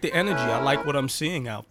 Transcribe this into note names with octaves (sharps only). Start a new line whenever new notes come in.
C5
A3 C#4 E4 B4
A#4
B4
A#4
B4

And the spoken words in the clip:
the energy. I like what I'm seeing out